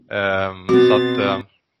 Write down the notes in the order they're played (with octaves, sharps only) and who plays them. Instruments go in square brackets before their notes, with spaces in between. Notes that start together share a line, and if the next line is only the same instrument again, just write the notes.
[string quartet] B2 A6 [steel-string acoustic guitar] B3 C4 [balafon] F#4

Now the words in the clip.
ehm, så att eh,